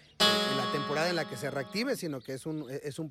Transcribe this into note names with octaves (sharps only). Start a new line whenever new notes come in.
F#3 G#3 F#4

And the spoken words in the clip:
eh, en la temporada en la que se reactive, sino que es un, es un